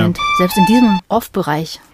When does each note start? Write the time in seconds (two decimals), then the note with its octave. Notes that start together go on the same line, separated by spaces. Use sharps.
0.18 D6
0.50 A5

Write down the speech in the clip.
Moment. Selbst in diesem Off-Bereich.